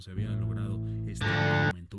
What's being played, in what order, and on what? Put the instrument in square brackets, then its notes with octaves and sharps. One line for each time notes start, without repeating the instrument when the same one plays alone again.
[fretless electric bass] A1 A2
[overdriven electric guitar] D2 D3 [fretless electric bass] G#2 F3